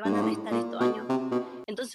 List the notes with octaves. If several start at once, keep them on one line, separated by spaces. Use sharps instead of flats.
G2
G#2
A2
A#2
B2
C3
B2